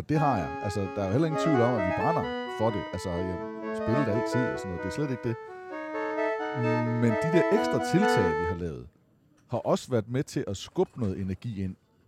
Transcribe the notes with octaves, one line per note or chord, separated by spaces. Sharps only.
C#4 G#5
G#4
G#4
C#4
C#4
G#4 D#5
E5
F#4 F#5
D#4 E5
G#5
A4 A5
B3 B5
F#4
D#4
A4
E4
A3
A3 C#5
D#5
A4
D#5
C#5
E4
A4
A4 B4
F#4
D#4
D#4
A4
F#4
D#4 C#5
A4 C#5
A4 E5
D#4 F#5
D#4 A5
A4
A4 E5
E4 E5
B3 F#5
B3 F#5
A4 F#5